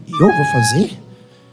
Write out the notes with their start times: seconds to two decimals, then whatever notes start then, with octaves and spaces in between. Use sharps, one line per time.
0.13 D6
0.21 D#5
0.28 G#5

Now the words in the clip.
Eu vou fazer?